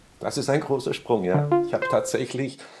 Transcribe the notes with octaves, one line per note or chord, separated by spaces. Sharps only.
D3
F4
C5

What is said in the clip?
Das ist ein großer Sprung, ja. Ich habe tatsächlich